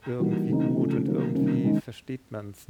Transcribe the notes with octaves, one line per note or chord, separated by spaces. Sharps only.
E3 G3 A#3 D#4 F#4
C#3 E3 A3 C4 D#4
C#3 F3 A3 C#4
D#3 F#3 A#3
C3 D#3 G3 A#3 C#4
D#3 G#3 C#4